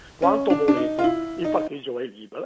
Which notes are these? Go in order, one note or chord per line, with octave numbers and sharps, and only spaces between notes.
C#4
D4
D4
D#4
F4
E4
D#4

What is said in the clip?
quanto volete, il parcheggio è libero.